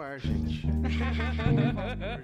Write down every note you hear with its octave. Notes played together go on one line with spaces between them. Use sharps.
G#1 D#2
D#2 G3
B2 D3 G3 A#3
G#1